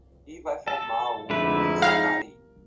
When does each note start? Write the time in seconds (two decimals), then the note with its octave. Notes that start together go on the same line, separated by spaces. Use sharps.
0.68 A4
1.30 F2 G#2 D3 A3 E4 B4
1.82 D#4 F5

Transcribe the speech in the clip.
e vai formar o disacarídeo,